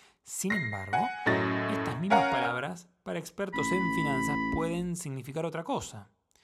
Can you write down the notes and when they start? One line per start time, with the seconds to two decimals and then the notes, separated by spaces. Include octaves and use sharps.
0.50 A#6 C7
0.93 F#5 G#5
1.26 F#2 A2 F#3 D#5 A6 A#6
2.10 C#4 A#4 F5 F#5 G#5 A#5
2.45 F6
3.54 A1 B5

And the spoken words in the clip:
Sin embargo, estas mismas palabras para expertos en finanzas pueden significar otra cosa